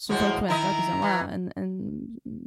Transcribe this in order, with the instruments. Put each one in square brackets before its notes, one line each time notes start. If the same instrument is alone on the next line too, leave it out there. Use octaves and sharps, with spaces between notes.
[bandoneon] A2 G#3 [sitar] F3 A#3 F#4
[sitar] D#3 E4 D#5 [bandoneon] A#5
[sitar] E3